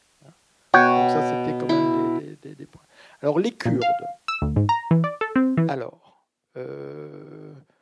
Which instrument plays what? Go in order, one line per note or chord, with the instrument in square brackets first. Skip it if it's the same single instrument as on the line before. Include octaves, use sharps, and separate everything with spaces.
[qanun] B2 [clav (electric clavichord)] C#5 F#5 G5
[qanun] E4
[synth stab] A#2
F5
E6
D2
G#2
A#5
E3
D5
A4
C4
E3